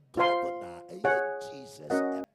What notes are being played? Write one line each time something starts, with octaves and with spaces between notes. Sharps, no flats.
F4 C5 F5 C6
G#4 C#5 F#5
C#4 F#4 A#4 D#5 F#5